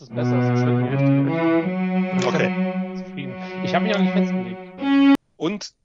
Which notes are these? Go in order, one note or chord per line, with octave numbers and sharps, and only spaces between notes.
B2
C#3
E3
F#3
F#3
C#4